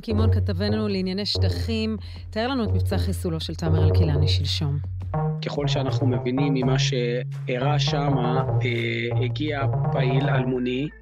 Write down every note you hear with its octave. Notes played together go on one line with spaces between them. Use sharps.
F2
F#2
G#2
F#2
F2
F#2
F2
F#2
F#2
F#2
F2
F#2
D#3
C#3
C3
A#2
A#2
C3
D#3
C#3
C#3
D#3
C#3
D#3
D#3
C3
A#2
A#2
A#2
C#3
D#3
C#3
C#3
D#3
C#3
C3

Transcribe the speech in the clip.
קימון, כתבנו לענייני שטחים, תאר לנו את מבצע חיסולו של תאמר אלקילני שלשום. ככל שאנחנו מבינים ממה שאירע שם, אה, הגיע פעיל אלמוני,